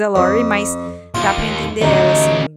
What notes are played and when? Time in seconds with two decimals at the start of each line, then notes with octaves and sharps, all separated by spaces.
0.16 F2
1.15 D#2 F4
1.82 D2 C#4 D#4 A4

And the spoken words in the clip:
a Lori, mas dá pra entender ela, assim,